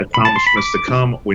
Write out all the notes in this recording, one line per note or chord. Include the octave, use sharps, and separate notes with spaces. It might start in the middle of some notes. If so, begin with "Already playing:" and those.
B5
A5
C6
B5
D6